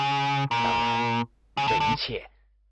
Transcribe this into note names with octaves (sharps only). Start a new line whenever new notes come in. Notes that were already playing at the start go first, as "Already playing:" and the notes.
Already playing: C#3
A#2
C#3
D3
D3